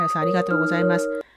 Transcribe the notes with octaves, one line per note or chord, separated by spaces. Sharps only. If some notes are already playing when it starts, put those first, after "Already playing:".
Already playing: D#6
A#4 C#5
D#4 F6
A#4 C#5